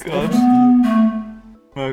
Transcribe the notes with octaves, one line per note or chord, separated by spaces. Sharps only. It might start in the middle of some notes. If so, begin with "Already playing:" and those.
F#3
A3
B3
A3